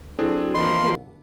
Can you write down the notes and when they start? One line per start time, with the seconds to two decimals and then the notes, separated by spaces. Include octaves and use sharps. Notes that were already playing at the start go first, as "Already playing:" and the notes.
0.19 C4 D4 E4 G#4 A4
0.54 E3 F3 A#3 D#5 B5 C6